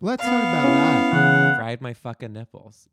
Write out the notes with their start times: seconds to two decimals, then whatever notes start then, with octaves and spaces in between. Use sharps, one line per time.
0.19 B3 F5
0.64 C#4 E4
1.13 C#3 E3 F#5